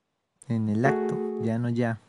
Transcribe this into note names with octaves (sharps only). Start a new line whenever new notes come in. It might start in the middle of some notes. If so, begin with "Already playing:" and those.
A3 F#4 G#4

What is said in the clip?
en el acto, ya no ya.